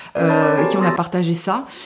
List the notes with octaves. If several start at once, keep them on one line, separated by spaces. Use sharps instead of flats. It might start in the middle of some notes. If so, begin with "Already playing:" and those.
C#4 A#4 B4 D5
C#5 A5 B5 A6
A#5 D6
B3 F#4 G4 A4 G#5 A#5
C6 D#6 E6 A6 A#6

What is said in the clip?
euh, qui on a partagé ça.